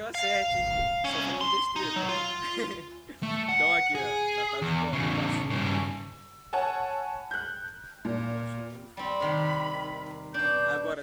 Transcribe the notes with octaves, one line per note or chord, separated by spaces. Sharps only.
F5
C2 C#4
C6
D#4
F#3
F4
A3
F#5
G#4
E2
E2 C#3
G2 C#3
C#5 F#5 G#5 A5
F#6 G6
A#2
G3 C4 B5
C3 D#3
B2 D4 G6